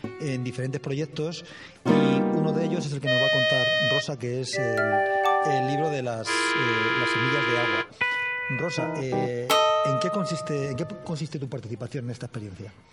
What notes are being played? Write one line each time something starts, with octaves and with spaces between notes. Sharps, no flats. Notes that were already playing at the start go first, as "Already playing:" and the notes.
F#4
G3 A#3 B3 D#4 F4 F#4
D#5
G4 D5 B6
E5 F6
G5
F#5 A5 D6
E4 F4 G#4 A#4
B4
E3 D#4 A#4
D#3 G3 G4
A4 D#5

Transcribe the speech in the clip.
en diferentes proyectos y uno de ellos es el que nos va a contar Rosa, que es el, libro de las, eh, las semillas de agua. Rosa, eh, ¿en, qué consiste, ¿en qué consiste tu participación en esta experiencia?